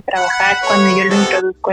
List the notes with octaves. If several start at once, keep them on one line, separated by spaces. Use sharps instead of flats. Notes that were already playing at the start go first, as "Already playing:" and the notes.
F#5 B5
A3 F#4 B4 C#5
C3 F3 G#3 B3 F#4 A4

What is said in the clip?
a trabajar cuando yo lo introduzco